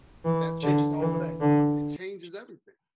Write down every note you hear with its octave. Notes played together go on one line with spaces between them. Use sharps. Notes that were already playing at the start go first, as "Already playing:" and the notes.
E3
D3
E3
D3